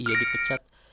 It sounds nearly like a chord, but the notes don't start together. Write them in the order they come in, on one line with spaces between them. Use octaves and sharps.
F6 C#7 D7 A#6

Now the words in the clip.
ia dipecat